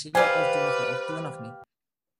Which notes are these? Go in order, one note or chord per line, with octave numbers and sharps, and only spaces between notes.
G4 B4 C5 D5 F5 G#5